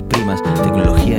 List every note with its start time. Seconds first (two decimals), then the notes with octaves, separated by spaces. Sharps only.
0.18 A4
0.32 B3
0.44 E2
0.58 D5
0.79 G#5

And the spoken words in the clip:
primas, tecnología